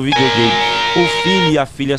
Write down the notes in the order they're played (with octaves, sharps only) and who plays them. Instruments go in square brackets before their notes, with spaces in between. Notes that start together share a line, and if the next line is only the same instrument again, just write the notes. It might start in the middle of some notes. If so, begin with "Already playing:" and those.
[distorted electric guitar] A#4 G#5